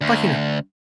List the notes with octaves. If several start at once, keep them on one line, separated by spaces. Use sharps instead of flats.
D2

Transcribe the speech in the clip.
páginas.